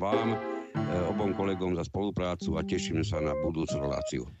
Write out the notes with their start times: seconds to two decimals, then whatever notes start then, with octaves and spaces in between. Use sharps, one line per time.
0.12 A#3 C4 E4 G4 G#4 C5
0.75 A2 D3
2.41 G3
2.94 G#2
3.14 C5
3.68 D#5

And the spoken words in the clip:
vám, e, obom kolegom za spoluprácu a teším sa na budúcu reláciu.